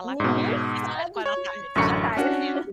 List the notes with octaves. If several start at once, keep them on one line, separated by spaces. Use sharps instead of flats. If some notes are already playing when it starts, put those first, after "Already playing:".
G#2 B2
C#5
A1 F#2 D3 C#6 C#7
C#4 D4 F#4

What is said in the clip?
lá Ninguém com a Laila. Isso é com a Natália. Que a Natália. Ele